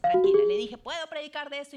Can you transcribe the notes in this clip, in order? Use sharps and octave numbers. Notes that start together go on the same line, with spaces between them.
F5
F#4
G4
G#4